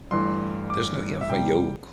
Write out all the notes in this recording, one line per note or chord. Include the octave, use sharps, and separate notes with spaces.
G1 G2 E3 A3 C6
D6
E5
C2 C3 G3 G5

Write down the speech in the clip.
Dis nou een van jou